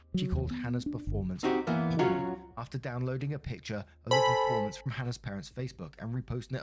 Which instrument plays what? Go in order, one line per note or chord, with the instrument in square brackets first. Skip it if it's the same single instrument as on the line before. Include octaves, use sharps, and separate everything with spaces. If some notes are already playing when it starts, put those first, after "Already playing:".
[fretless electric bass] F#3
D#2
B3
D4
G1
[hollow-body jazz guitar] C4 D#4 F#4 G4
E3 A#3 B3
F#3 C#4 F4 F#4 C#5
[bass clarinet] A4 [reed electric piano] C5 G#5 [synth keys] B5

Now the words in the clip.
She called Hannah's performance porn after downloading a picture of the performance from Hannah's parents' Facebook and reposting it